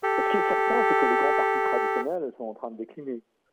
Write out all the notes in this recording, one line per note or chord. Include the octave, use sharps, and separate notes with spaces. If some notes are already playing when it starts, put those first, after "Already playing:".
G4 A4